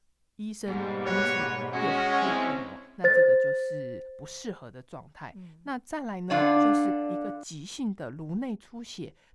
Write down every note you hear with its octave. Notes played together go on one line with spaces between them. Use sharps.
G#2 B2 G3 A#3
G#2 F#4 B4 C#5
G#3 C#4 F#4 C#5
C4 E4
C5 A6
D3 D4 F4